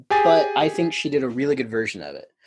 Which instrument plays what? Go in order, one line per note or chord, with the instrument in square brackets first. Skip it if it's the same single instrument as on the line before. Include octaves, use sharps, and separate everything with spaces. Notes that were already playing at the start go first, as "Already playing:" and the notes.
[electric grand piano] G4 G#4 G#5 A6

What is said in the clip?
but I think she did a really good version of it.